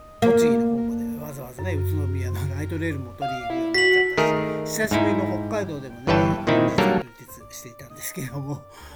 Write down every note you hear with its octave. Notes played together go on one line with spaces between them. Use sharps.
A#3
F#2
F5
E4
F#4 B6 F#7
D#3 A3 G#4 A#4
G#2 D#4 E4
G1 E3 B4 C#5 G5 A5
A#2 D#3 C4 D#4 E4
F#3 G3 A#3 D4 A4 A#4